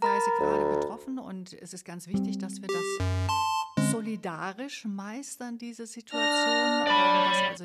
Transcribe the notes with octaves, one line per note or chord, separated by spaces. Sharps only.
A#4 A#5 B5 A6
D2
G3 C4
G4
F#2
A5 C6
D3 G#3 C4 C#4
D4 F6 A#6
C#5 D5 B5